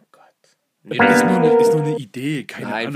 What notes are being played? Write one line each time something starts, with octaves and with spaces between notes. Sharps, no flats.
G2 A#3 B3
A#4